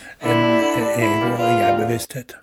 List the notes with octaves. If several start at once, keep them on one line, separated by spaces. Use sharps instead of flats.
D3 E4
G3 D4
D3
G3 D4
E2 E4
D3 G3 A#3
E2 F4
D3 G3 A#3
E2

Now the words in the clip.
enn ego- og jeg-bevissthet.